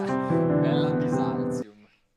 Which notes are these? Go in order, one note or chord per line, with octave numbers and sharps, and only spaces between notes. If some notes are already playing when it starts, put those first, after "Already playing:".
Already playing: G3
C3 C4
B2 E3 E4
D3 D4
B2 B3
B3
C3 G3 C4
B3